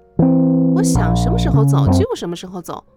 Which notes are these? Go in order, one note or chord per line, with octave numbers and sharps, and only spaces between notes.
E3 C4
A#1
C#3
F#2 G#3 C4